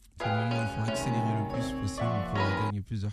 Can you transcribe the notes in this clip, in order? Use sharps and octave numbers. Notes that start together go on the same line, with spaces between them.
G4 G#4 B4 F5 G5 F#6
B2 G#3 C#4
C3 D#3 F#3 A3 C#4
C4 C#5 G#6
F3 A#3 D5 E5 F#5 C#6
D#3 C4 C#4 D#4 A#4 B4 A#6 D#7